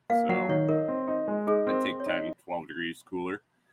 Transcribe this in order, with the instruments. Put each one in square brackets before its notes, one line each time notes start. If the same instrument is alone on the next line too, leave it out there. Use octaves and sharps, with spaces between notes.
[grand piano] A#3 [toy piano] F5
[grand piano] F#3 [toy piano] F#5
[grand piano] D#3 [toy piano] C#5
[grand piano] D#4 [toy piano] A#4
[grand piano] C4
D#4
G#3
[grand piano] D#4 [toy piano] G#4
[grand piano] C4 [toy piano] A#4
[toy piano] C5
[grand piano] C4
[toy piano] C#5
[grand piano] D#4